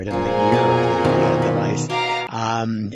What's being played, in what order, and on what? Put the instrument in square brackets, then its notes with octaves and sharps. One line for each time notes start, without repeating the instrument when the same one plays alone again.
[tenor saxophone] A#2 [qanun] F3 F4 [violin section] G#4 G#5 A#5
[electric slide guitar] B2 [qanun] B4 D5 A5
[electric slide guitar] B2 D#3 [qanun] C4 E4
[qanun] B4
[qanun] B2 G#5 C6 [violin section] F5 A#5 D6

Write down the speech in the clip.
it in the ear of the uh, device. Um,